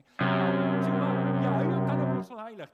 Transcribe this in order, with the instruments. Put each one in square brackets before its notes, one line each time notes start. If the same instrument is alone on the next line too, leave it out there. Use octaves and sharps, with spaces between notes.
[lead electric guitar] F#2 [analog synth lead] C3